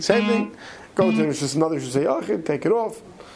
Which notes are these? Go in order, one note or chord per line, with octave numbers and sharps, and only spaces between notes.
G#3
A3